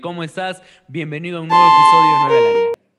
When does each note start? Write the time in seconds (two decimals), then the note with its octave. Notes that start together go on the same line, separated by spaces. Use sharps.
1.51 A5 C6
2.29 A#4